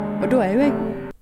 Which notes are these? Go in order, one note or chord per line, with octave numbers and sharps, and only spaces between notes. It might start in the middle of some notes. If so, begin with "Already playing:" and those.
Already playing: E1 D#2 D3 G#3
E1 D#2 D3
F#1 E2 C3 A3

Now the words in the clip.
og da er jo jeg